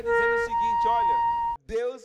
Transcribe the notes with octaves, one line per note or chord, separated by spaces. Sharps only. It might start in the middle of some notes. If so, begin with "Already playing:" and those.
A#4
A#5